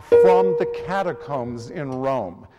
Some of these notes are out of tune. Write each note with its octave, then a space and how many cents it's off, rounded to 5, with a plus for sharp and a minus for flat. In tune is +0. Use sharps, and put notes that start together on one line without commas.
A#4 +30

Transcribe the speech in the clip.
from the catacombs in Rome.